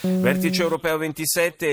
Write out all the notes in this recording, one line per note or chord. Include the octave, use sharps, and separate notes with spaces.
F#3